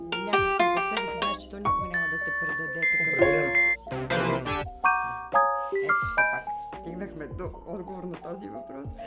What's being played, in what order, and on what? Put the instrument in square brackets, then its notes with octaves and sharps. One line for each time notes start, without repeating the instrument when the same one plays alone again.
[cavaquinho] A#4
G4
F4
G4
A#4
C#5
[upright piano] C#6
[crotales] A6
C7
[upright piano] F4 C#5
[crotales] C7
[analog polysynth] C3
C3 E3 F3 A#3 B4 C5
D3 D4 G4 G#5 E6 C#7
[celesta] F#5 A#5 C#6 D6 G6 D#7
C#5 F5 G#5 A#5 D#6 G#6
G4 B6
D6 F6 C7
D#5 G#5 B5 G6 D7
G#5